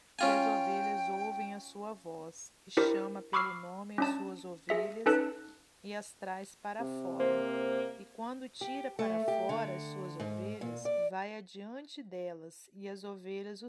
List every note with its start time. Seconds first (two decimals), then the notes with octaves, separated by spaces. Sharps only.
0.19 C#4 F4 G5 G#5
2.77 D4 E4 G4 A#4 C5
3.33 B5 C#6 D6 E6 F6 C7
3.98 C#4 D4 A5
4.69 G#4 E5 B6
5.06 C#4 D#4 A4 B4 A5 F#6
6.80 C3
7.20 A#3 C5
8.61 G4
8.99 A3
9.28 G4
9.49 D3
10.20 G#2
10.61 A#2
10.85 D5